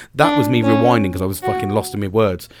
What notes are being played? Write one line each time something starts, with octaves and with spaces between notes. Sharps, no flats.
D4
C#4
F#4